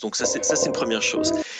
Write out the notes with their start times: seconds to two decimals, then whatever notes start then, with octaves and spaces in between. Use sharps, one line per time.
0.20 B4
0.24 C5
0.50 C5
0.63 C5
0.75 B4
1.17 D#4
1.26 E4